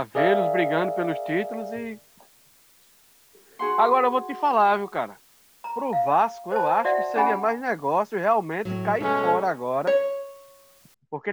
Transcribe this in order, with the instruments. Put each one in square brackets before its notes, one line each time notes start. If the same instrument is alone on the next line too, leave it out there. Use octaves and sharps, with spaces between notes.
[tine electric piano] G#4 A#4 D5 E5 F5
[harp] F#4 G#4 F#5 C6
[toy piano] A#5
F5
C5 A5
F#4 D5 E5 F#5
C#4 D4 G#4 F#5 G#5 B5
[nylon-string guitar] A2 F#3
[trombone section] B2 G#3 C#4 [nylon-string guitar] A3 A4
[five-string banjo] C#5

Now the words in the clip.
a vê-los brigando pelos títulos e. Agora eu vou te falar, viu, cara? Pro Vasco, eu acho que seria mais negócio realmente cair fora agora. Porque